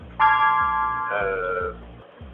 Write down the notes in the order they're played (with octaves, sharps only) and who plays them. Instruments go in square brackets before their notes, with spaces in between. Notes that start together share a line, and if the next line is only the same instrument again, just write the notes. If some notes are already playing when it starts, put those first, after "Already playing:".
[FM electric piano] A5 C6 D6 F6 G#6